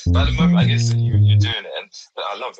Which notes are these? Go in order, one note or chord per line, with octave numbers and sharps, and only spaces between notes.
F2
B1
F3
A#2
G#2